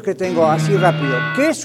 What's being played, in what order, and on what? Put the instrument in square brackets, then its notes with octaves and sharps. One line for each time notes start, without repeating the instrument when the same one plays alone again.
[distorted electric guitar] B2 [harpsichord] A#4
[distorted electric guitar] A2 [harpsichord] D#3
[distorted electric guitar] E4 D5 [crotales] F6 F7
[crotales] C#6 F#6 B6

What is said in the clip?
que tengo así rápido. ¿Qué es